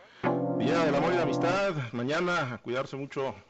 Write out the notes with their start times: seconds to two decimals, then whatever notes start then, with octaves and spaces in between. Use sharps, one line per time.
0.23 C3 F3 B3 C#4 D4 F4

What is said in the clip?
Día del amor y la amistad, mañana a cuidarse mucho.